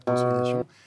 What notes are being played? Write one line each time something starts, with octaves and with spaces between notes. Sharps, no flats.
B2